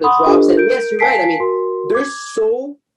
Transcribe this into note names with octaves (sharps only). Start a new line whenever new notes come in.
F#5 B5 C6 D#6
D4 F4 G4 A4 B4 D#5
A#4 G6 D7
F5 G#5 A5 B6 C7 D7
F#4 A#4 C6
D6 G#6